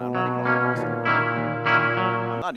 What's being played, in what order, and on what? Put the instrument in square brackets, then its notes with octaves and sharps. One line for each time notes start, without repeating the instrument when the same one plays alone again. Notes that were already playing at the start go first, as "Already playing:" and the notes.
Already playing: [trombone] B2
[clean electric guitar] F#3
A#3 C#4
[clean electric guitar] D#2 [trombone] A#2
[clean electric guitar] D#3 A#3 C#4 E4
D#2
D#3 A#3 C#4 E4
F#3